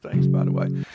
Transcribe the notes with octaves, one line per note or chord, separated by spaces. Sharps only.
C#3 F#3